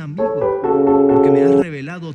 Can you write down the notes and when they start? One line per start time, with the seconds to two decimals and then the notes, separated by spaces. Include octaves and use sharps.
0.18 A4 C#5
0.41 G4 B4
0.64 C#3 F#4 A4
0.87 F#4 A4
1.09 F#4 A4